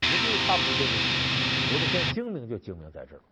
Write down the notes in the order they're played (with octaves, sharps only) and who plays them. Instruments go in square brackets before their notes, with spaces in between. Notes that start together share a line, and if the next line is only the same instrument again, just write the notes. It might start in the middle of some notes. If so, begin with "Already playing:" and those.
[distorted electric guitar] E2 C3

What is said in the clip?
不至于看不出这步棋。武则天精明就精明在这儿。